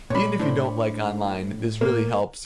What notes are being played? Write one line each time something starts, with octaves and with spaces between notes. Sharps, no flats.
A#2 G3 C#5 B5
A2 D4 C5
A#3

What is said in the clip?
Even if you don't like online, this really helps,